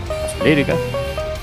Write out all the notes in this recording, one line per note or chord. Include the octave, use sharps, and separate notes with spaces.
C#2 D#5
F#3 C#5
B2 B4
C#5
C#2
D#5